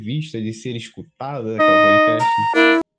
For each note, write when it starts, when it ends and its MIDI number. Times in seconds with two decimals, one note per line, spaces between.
1.60 2.18 63
1.60 2.21 75
2.20 2.53 82
2.55 2.73 58
2.55 2.73 62
2.55 2.79 64